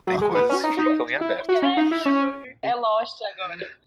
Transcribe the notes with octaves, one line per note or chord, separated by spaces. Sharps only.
F#3
G#3
B3
C#4
D#4
D#4
E4
F#4
C#4
D#4
E4
C#4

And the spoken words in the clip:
Tem coisas que ficam em aberto. É Lost agora.